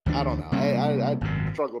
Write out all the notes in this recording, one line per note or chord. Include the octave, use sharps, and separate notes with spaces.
D2 E3 F3 D4
C3 G3 A#3 C#4
G#1 F#2 C3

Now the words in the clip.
I don't know. I, I I struggle